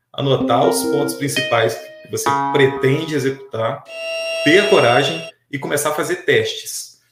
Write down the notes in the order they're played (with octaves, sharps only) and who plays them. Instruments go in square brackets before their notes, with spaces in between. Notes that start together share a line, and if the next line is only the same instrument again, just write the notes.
[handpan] C4
[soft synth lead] A#4
[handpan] E4
[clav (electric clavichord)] D#5
C#3
[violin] E5 F7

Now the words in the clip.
anotar os pontos principais que você pretende executar, ter a coragem e começar a fazer testes.